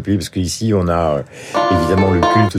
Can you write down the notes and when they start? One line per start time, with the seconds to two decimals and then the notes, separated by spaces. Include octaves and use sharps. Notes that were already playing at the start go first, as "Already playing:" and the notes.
1.54 D4 F4
1.98 A4
2.23 F4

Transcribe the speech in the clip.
pays, parce qu'ici on a euh, évidemment le culte